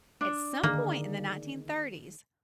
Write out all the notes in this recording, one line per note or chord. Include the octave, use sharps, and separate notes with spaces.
D4
D3 D#3 A#3 D#4 G#4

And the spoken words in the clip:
at some point in the 1930s,